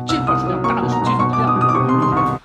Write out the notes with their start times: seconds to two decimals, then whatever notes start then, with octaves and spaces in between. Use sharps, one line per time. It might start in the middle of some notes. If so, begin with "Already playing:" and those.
Already playing: B2
0.09 C2 E6
0.27 C2 D#6
0.46 F#3 D#6
0.64 A#3 C#6
0.82 B2
0.92 A#5
1.01 B2
1.06 C6
1.19 B2 C#6
1.33 D6
1.38 B2
1.47 D#6
1.56 B2
1.61 D#6
1.69 D6
1.75 C3 C#6
1.89 C6
1.94 D#3
2.02 C6
2.12 C2
2.17 C#6